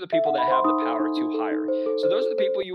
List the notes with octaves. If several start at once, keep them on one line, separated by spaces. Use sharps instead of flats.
A4 E5
D#4 F#5
B5
C5 C6
D#4 D#6
A4
D#4
D#4
A4
D#4
C5
A4
C5
A4
C5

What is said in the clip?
the people that have the power to hire. So those are the people you